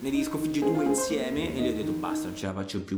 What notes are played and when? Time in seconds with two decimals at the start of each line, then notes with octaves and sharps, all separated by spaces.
0.14 D#4
0.38 D#3
0.62 C4 G#4
0.75 F4
0.86 C4 G#4
0.98 C5
1.10 A#3
1.35 D#2
1.59 D#3 D#5
1.82 D#3
2.08 D#4